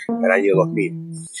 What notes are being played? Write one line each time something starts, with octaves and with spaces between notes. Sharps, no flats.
A#3
E3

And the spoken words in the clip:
y el año 2000.